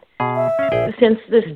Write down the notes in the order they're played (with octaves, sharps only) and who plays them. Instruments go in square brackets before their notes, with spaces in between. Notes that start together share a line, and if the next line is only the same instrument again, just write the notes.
[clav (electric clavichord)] B2 G#4
[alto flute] E5
[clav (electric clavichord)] C#4 F5
A#1 G#4 G5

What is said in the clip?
since this mm-hmm.